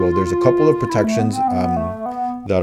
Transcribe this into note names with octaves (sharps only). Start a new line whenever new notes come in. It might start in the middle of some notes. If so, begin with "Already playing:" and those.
Already playing: F4
E4
A3
B3
C4
B3
A3
B3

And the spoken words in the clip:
Well, there's a couple of protections um, that